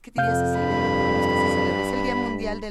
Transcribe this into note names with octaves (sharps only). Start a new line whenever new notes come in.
F2 C3 F5 G6
G2 B5